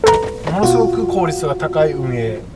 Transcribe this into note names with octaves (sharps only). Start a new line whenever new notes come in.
A4 B4 A#5
B2 F4 F#4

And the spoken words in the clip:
ものすごく効率が高い運営